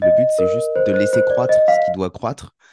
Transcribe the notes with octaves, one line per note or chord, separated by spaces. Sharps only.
D#5
A#4
C5
C5
C5
D5
D#5
F5